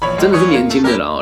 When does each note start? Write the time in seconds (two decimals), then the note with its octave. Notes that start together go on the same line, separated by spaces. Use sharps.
0.02 A#1 E2 C#5 B5
0.18 F#3 G#3
0.33 E2 E3 C#5 C#6 D#6 C#7
0.49 A#3 F4
0.70 A3
0.84 G3 E4 G4 A#4